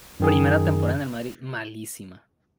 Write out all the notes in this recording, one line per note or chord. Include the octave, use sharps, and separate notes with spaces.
F#2 D#3 G#4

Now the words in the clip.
primera temporada en el Madrid malísima.